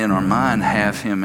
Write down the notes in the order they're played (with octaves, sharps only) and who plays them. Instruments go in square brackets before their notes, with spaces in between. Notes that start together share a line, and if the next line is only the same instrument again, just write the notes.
[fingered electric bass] E1 C#3 G3